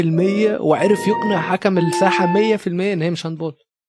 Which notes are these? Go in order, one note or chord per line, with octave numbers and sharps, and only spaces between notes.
F#3 B3 E4 C#5 D5
F2 B2 G#3 A#4 A#5
F4 A5